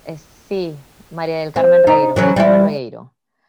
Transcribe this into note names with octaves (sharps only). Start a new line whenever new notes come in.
C4
D#4
E3 F#3 C#4
G3 E4